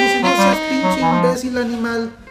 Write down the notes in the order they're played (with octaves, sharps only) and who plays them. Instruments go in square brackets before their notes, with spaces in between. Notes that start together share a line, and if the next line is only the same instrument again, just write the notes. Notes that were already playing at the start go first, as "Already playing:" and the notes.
Already playing: [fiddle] G4
[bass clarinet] F#3 [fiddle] F4
[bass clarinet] G3
[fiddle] D#4
[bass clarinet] F#3
E3
F3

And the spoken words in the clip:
Dices, no seas pinche imbécil animal.